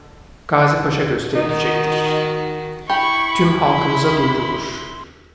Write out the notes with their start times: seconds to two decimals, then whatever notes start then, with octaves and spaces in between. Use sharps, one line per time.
1.35 D#3 D#4 F#4
2.89 E4 G4 B5 C#6
3.64 B5 C6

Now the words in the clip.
Gazi Paşa gösterilecektir. Tüm halkımıza duyurulur.